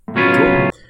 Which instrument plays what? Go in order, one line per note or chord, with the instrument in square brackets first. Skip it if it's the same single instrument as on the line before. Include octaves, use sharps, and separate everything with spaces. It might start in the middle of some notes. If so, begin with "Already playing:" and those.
[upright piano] A2
[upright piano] B2 [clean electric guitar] F#3 C#4 F4 B4
[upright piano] A2 C#3